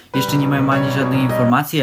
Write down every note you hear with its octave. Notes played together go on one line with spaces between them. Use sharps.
G3 B4
B1
B2
B1
G3 C#5
B1
B2
B1
G3 D#5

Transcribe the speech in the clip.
jeszcze nie mają ani żadnej informacji,